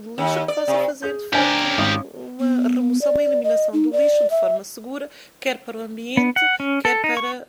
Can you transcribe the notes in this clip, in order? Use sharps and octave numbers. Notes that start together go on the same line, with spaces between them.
D#2
D5
C3
G#4 G6
D4 G4 A#4 C5 G#5
G#1
B3
D5
D#5
D#4
D5
E5
B3
F#5
C#4
A4
D#4
C#6